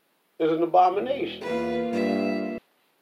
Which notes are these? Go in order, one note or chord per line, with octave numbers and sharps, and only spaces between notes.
E1
E2 A#3 B3 F4 B4
G2 E5